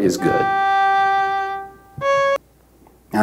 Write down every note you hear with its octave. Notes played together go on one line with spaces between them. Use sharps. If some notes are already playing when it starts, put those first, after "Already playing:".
G4
C#5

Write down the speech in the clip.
is good. Now,